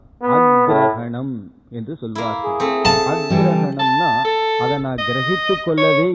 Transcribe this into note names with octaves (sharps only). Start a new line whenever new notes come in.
B3
A2
A#3 E4
G#4
A3 C4
F5 A5
E3 G3 A4
A5
A4
D#5
C#5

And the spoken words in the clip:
அக்ரகணம் என்று சொல்வார்கள். அக்ரகணம்னா அதை நான் கிரகித்து கொள்ளவே